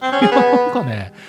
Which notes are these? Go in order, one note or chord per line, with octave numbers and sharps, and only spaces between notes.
C4
C#4
G#4
B3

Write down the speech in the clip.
いやなんかね